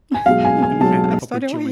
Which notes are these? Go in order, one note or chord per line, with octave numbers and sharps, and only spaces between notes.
G#5
B1 B2 G#3 F5
G#5
G#5
B1 B2 G#3 A5